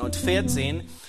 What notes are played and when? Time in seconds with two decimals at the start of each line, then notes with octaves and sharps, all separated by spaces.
0.02 F2 D4
0.23 F2 C4
0.45 C3 B3